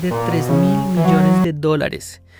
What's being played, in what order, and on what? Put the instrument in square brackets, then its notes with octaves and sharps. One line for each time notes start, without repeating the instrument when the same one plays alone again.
[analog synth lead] A#2
B2
C#3
E3
F#3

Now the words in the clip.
de 3 mil millones de dólares,